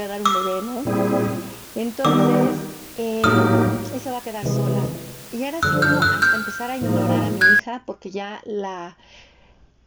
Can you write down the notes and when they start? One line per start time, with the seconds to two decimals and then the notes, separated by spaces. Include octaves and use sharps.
0.25 D6 E6
0.85 A#2 G3 C4 E4 G#4
2.04 D#3 G3 B3 D#4 G4 D6 E6
3.24 A2 F#3 A#3 D#4 G4 D#6 F6
4.43 C3 E3 G#3
5.63 G2 D3 F3 E6 F#6
5.82 F6 G6
6.02 E6 F#6
6.22 F6 G6
6.81 A2 F3 A#3 D#4
7.41 F#6 G#6